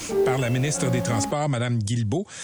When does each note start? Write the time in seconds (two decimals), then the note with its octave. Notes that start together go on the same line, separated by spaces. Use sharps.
0.09 D#3 A3 G4
0.39 F2 E7
0.74 F3 C#4 F#5
1.09 G#3 C#4 G#5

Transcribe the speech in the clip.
par la ministre des Transports, Mme Guilbeault.